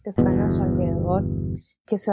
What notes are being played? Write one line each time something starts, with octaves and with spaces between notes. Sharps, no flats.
G1 E2 B2